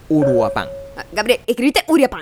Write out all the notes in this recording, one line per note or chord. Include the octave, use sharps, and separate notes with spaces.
C#5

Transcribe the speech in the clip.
Uruapán. Ah, Gabriel, escribiste Uriapán.